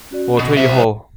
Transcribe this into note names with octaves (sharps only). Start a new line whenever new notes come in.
C#4 F#4 D5
B2
C2 C5 E5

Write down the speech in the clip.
我退役后。